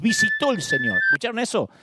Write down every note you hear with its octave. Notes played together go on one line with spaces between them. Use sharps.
A6
A6
A6
G6